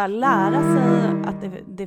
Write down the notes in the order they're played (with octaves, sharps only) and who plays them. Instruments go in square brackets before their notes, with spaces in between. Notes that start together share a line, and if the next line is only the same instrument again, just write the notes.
[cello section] D#3 G3 [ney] E4